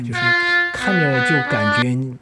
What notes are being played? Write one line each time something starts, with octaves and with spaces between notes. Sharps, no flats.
F4
B3
B3
D4